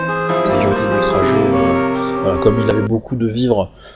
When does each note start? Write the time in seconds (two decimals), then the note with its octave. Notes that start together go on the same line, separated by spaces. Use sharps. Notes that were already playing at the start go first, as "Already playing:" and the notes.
Already playing: E3 C5
0.08 G#4
0.29 F3 E4
0.44 G3
0.50 A#3
0.60 G3
0.70 C5
0.76 F3
0.91 G3 G#4
1.11 E4
1.22 C3
1.32 A#3
1.53 C#5
1.74 A#4
1.94 G4
2.15 C#4
2.36 C#5
2.56 A#4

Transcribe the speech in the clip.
sécurité du trajet. euh, comme il avait beaucoup de vivres